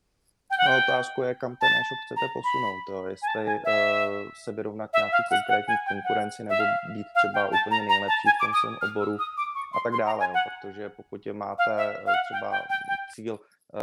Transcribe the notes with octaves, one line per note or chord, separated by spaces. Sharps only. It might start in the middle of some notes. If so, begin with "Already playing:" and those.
G5
F#5
G5
A5
A#5
B5
G#5
A5
G#5
E5
E5
F5
F#5
F#5
G#5
G5
F#5
E5
F5
F5
G5
A5
A#5
A#5
A5
G#5
D6
D#6
F6
E6
D#6
D6
C#6
C6
C6
A#5
G#5
F#5
F5
E5
F5
F#5
G5
G5
G5
G5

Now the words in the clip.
No, otázku je, kam ten e-shop chcete posunout. Jo. Jestli uh, se vyrovnat nějaký konkrétní konkurenci nebo být třeba úplně nejlepší v tom svém oboru, a tak dále, jo, protože pokud je máte třeba cíl